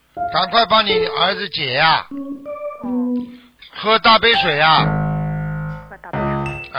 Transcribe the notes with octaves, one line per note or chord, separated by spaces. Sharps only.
F5
A4
C#4
D5
B3
G5
G#1
C#2
E7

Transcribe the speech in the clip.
赶快帮你儿子解呀。哦。喝大杯水呀。喝大杯水，嗯。